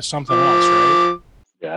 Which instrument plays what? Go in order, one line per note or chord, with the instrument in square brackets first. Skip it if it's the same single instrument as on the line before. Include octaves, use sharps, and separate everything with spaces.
[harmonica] F3 D6